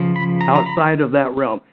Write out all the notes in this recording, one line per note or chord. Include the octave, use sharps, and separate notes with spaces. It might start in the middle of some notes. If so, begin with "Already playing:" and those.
Already playing: C#3 F3
B5
A#5
A#5
B5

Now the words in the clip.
outside of that realm.